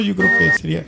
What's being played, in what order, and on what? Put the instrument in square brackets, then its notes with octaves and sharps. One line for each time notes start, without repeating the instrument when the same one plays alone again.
[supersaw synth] G3 A#3 [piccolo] A#6